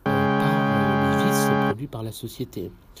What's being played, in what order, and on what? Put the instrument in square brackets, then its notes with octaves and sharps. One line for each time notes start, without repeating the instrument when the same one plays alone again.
[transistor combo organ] C#3 G#3 G5